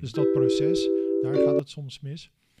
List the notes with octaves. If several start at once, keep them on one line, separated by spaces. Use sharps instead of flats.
E4 G4 B4
C#4 F#4 A4 D5